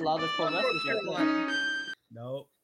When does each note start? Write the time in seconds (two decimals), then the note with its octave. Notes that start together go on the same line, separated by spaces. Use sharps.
0.17 D5
0.50 E6
1.17 C#4 D#4
1.50 G6